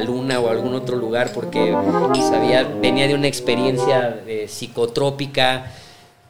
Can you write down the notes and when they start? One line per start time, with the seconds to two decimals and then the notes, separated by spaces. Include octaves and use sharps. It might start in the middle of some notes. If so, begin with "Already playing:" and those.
Already playing: B3
0.08 C3
0.25 B2
0.40 G3
0.56 G#3 C4
0.72 B2
0.88 G3
1.04 C3
1.21 G#3
1.37 F3
1.52 F3 B3 D4
1.69 G2 B3 D4
1.84 F3 C4 D#4
1.92 G#4 C5
2.00 C3 G4 B4
2.08 F4 G#4
2.17 F2 D#4 G4
2.33 D3
2.49 G#2
2.65 G#2
2.81 G3 D#4 G4
2.96 G#2
3.13 B2
3.28 B2
3.45 G3 D4 F4
3.61 B2
3.77 G4 B4